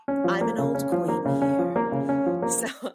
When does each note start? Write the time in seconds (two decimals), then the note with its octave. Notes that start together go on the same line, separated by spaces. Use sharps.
0.08 C#4
0.24 F3
0.41 A#3
0.58 C#3
0.75 C#4
0.92 F3
1.08 A#3
1.26 C#3
1.42 C#4
1.59 F3
1.76 A#3
1.92 C#3
2.09 C#4
2.26 F3
2.42 A#3